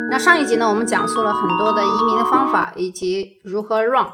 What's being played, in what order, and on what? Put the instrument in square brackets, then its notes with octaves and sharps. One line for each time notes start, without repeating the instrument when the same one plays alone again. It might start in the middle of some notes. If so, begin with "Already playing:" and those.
Already playing: [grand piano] A#3 D#4 [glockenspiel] F#6 G#6
[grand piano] A4
F#4
D#4
A#3
[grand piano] A4 [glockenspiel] D#6
[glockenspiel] C#6
[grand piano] F#4
[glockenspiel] B5
[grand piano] D#4
[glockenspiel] A#5
[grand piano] A#3 [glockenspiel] D#6
[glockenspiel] D6
[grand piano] A4
[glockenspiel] C#6
[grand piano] F#4
[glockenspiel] C6
[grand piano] D#4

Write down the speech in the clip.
那上一集呢，我们讲述了很多的移民的方法以及如何 run。